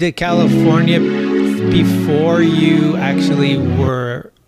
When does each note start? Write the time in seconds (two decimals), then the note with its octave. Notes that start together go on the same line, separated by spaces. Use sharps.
0.24 C#3 G#3 B3 E4 G#4
0.90 G#3 C#4 F#4 A4
1.56 A2 F#3 C#4
2.22 F#3 A3 E4
2.88 D#3 F#3 C#4
3.54 F#2 E3 B3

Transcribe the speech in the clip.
to California before you actually were